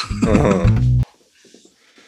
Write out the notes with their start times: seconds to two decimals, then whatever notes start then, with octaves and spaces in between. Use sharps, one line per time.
0.10 G#2
0.27 F1
0.42 F#3
0.64 A2
0.76 B1